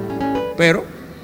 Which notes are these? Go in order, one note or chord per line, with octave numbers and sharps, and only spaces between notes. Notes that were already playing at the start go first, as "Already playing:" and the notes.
Already playing: A2 G3
C#4
C#4
B4